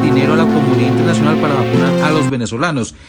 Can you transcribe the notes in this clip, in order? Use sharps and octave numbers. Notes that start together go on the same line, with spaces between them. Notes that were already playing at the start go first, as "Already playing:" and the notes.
Already playing: A#2 A3 C4 F#4
F#4
F#4
F4
F#4
C3 F3 C4 A4
C5
C5
C5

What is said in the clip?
dinero a la comunidad internacional para vacunar a los venezolanos.